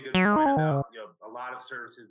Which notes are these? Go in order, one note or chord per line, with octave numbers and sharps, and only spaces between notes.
F#3
G#3
D#4
C#4
D#3
C#3